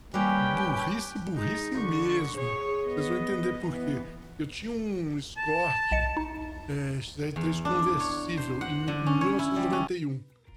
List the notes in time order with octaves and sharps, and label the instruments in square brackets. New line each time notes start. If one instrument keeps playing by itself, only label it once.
[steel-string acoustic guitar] G3 A#3 [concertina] C#4 G4 B4 [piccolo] G5 [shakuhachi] G#5
[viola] G#3 D#4
D3 C#6
G#4 C#5
B3 D#5
E3 B3
[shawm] A5
[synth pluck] B1 D#5 C#7
D#4
[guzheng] E2
D4
C#5
C5
F#5
D3
C#4
C#5
E4
G3
C#4